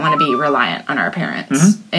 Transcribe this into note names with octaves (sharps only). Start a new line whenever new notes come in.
C6
E6
D6